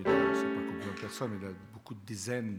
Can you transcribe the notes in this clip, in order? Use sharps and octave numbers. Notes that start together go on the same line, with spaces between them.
G3 A3 C#4